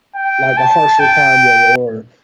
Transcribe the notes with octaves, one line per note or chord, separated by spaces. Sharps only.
G5
A5
G5